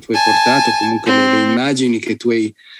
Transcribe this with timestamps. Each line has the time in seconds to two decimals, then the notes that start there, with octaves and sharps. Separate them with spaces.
0.14 G#5 A5
1.06 C4